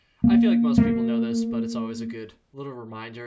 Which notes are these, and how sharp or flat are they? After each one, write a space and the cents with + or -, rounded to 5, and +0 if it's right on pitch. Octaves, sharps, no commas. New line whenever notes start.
A#3 +10
A#3 -25